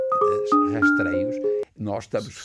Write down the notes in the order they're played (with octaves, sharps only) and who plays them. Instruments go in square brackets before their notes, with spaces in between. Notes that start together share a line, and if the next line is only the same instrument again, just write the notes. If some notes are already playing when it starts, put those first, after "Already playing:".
Already playing: [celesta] C5
D#6
G#4 D6
D4 D#6
D4 F6
C5
G#4